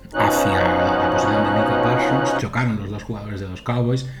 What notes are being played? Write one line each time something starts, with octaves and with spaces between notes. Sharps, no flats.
B2 F3 C#4 D#4 F#6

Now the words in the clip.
hacia la posición de Mika Parsons. Chocaron los dos jugadores de los Cowboys.